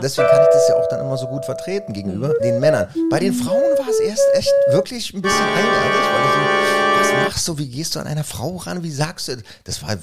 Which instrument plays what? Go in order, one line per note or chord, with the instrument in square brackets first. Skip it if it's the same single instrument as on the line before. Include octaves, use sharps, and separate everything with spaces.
[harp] B4 D5 E5 F#6 G6 D7
[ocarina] A#4
C#5
D#5
E4
B3
C#5
A4
C#5
C#5
[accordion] D2 G#3 G4 D5 C#6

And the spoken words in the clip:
deswegen kann ich das ja auch dann immer so gut vertreten gegenüber den Männern. Bei den Frauen war es erst echt wirklich ein bisschen eigenartig, weil er so, was machst du, wie gehst du an einer Frau ran, wie sagst du, das war